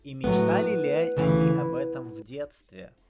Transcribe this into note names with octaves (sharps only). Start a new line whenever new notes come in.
A2 F#3 B3
D2 C#3 E3